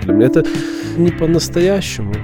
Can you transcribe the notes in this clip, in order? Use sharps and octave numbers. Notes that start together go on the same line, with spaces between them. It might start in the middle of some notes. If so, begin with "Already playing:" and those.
D4 E4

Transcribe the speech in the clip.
для меня. Это не по-настоящему.